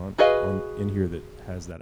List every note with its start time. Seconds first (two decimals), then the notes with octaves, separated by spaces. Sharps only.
0.18 F#4 G#4 B4 D#5 F5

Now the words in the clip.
on on in here that has that